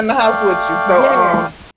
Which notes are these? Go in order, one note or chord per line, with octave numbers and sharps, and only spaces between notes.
A3 D5 F5 G5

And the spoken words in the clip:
in the house with you. So, yeah. um,